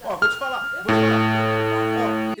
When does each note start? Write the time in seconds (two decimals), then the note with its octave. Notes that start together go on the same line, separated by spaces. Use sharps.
0.22 F6
0.88 A2